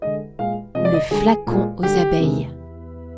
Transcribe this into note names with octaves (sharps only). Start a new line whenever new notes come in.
D3 G#3 D#5
A#2 G#3 F5
C3 F3 G#3 D#5
D5
D#5
D3 G3 G#4
A#2 G#3
D3 G3 G4
C3 D#3 G#3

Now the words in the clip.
le flacon aux abeilles.